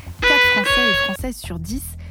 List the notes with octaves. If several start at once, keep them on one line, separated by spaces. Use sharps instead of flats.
B4
C#5